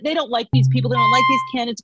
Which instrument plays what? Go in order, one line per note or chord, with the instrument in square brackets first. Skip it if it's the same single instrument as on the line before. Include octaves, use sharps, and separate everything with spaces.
[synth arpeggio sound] C3
[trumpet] C6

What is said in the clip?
they don't like these people, they don't like these candidates,